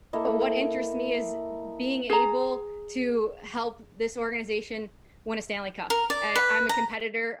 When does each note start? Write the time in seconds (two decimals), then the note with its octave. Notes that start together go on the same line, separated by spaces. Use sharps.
0.13 A#3 E4 A4 D#5
2.10 G#4 A#5
5.90 A#4
6.10 D5
6.36 B4
6.69 A#5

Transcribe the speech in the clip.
What interests me is being able to help this organization win a Stanley Cup. I, I'm a competitor.